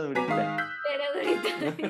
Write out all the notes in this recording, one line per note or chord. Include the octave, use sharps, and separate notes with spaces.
F#3 B4 G#5 A#5 D6 B6
D#3 G#3 F5 D#6
E6 F#6 G6 B6
F4 G#4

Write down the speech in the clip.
durita. Pero durita.